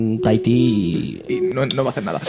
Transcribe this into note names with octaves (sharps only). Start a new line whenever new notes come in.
F#4
E4
F#4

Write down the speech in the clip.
Tahití y Y no, no va a hacer nada.